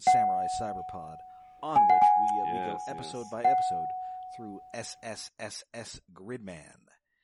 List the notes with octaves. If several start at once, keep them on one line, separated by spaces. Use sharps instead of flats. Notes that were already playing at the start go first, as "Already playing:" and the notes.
F#5
G#5
F#5
G#5
F#5